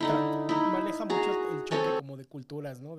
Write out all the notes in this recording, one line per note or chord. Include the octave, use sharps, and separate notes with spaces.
D3 D#4 E4
D#4 E4
F#4 G#4 A#5
C4 A4 C#5 G#5